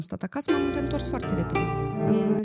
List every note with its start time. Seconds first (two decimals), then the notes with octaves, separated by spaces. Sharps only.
0.48 B1 F2 G3 F4
1.22 A#1 F#2 D3
1.55 G4
1.93 D#3 G3 A3